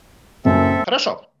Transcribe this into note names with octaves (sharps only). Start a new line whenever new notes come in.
F#1 F#2 C4 A4 E5